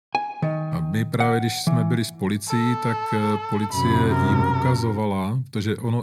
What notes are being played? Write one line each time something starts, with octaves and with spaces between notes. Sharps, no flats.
G#5
D#3
F#5
E3
A4
F#2 C3 B5
A#4